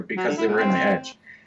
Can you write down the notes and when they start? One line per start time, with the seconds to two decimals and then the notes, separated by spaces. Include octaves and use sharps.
0.17 F#3
0.27 D3
0.38 E4
0.48 A#2
0.58 C4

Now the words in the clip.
because they were in the edge.